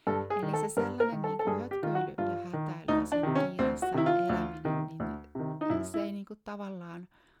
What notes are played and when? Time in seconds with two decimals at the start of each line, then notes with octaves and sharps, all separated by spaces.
0.07 G2 A4
0.30 G#4
0.43 D#3
0.53 A4
0.77 G2 A#4
1.00 A#4
1.12 D#3
1.24 A4
1.39 A4
1.47 G2 G#4
1.71 G4
1.83 D#3 F4
1.95 F#4
2.18 G2 F4
2.53 D#3
2.88 D2 D#4
3.12 D4
3.23 C3 D#3
3.35 C#4
3.59 D2 C4
3.82 F#4
3.94 C3 D#3 E4
4.06 F4
4.29 D2
4.65 C3 D#3
5.00 D2
5.35 C3 D#3
5.61 D#4
5.70 F#2 E4
5.94 E4